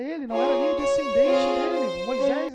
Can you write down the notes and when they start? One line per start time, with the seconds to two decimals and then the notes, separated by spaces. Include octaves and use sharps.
0.30 A#3 F4 G#4 C#5
0.78 C#5
1.24 C4 F4 G#4
1.71 C5
2.18 C#4